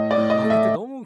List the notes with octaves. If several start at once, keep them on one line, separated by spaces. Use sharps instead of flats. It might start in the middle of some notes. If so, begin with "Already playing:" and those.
Already playing: A2 D#5
D5
A2
D#5
A3
E5